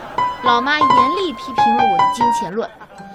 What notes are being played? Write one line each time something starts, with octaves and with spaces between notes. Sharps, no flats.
B5
C6
C6
B5
C6
G#5
G5
B5
A#5